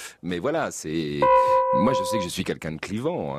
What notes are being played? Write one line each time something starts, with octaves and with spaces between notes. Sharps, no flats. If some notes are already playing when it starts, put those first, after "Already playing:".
C5 B5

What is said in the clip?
mais voilà, c'est. Moi, je sais que je suis quelqu'un de clivant.